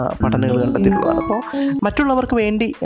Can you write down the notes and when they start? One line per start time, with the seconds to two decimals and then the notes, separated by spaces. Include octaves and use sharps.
0.20 A2
0.35 A2
0.48 B3
0.60 C#4
0.78 G3
0.91 G#5
1.05 E4
1.21 C#6
1.33 A5
1.53 C#4